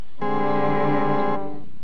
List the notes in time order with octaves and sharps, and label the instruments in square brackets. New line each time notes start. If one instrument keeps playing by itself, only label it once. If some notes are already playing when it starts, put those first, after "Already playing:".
[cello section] D3 [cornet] G3 [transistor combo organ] G#3 C4 G#4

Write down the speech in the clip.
y que, este,